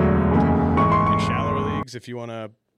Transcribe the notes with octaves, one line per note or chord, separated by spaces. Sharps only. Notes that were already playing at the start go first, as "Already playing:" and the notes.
Already playing: E1 D2 D3 F#3
F1 D#2 C#3 E3
G#1 G#2 E3 C#6
C6
C#6